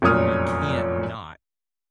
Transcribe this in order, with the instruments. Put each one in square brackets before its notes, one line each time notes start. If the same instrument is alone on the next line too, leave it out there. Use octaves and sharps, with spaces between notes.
[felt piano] F1 F#2 A#2 C#5 D#6 F6